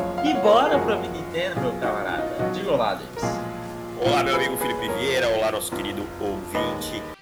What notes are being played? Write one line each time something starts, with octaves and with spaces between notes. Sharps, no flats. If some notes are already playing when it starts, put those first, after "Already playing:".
Already playing: F#1 F#2 F3 G#3 C#5 F5
F5
F#5
C#5 F5
A#4 C#5
G#4
F#1 F#2 F3 G#3 F#4 A#4
B1 B2 F#3 F4 G#4
D#4 F#4
F4
D#4
F4
B1 B2 F#3 D#4 F#4
A#4
B1 A#2 F3 G#3 F4 G#4
B1 A#2 F3 G#3 F4
G#4 B4
G#4 B4
B4
F1 F2 F3 A#4 C#5
F1 F2 F3
D#2 D#3 G#3 B4 D#5